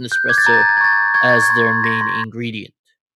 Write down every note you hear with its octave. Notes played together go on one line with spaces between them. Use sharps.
F#6 G6
D6 G#6
A6
A#5 G#6
A6
A#5 G#6
A6
G#6
C#6 A6
G6 G#6
C#6 G#6
C#6 A6
G#6
C6
C6
C6 A#6
C6